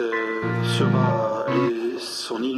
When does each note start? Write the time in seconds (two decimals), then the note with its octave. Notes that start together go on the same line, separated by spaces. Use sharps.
0.12 C6 A6 B6
0.42 A#2 F3
0.78 D3 G3 B3
1.04 C#5 A5
1.48 C3 B3 C#4